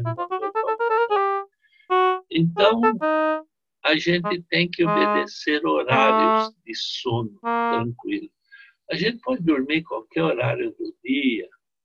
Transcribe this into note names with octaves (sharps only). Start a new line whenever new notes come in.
E4
F4
F#4
G4
A4
A4
A#4
A4
A#4
G#4
G4
F#4
G#4
A4
A4
D#4
G#3
G#3
A#3
A3
A#3